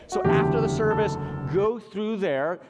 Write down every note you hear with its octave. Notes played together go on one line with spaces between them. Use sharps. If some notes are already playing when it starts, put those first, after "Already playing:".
F#4
F#1 E2 D3 A3 G4
A4